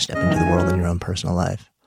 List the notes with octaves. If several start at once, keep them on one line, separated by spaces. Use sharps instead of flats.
C#3 D#5
E3
D#3
G#5
E3
C#4
F#3